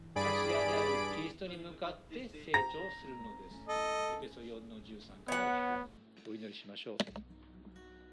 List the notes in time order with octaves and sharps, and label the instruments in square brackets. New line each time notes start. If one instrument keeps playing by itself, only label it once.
[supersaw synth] G2 G#4 D5 B5 D7
[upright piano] A#5 A#6
[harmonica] A4 D#5
[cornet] B3 [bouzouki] C#5 F#5